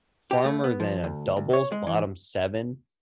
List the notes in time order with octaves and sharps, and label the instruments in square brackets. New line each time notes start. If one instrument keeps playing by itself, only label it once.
[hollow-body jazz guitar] G4
A3
B3
F3
D2
D2
C#5
G#3
E3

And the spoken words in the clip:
Farmer then a doubles bottom seven